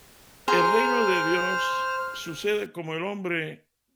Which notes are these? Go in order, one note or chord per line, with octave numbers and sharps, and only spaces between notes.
G#4 C5 A#5 C6 F6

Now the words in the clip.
el reino de Dios sucede como el hombre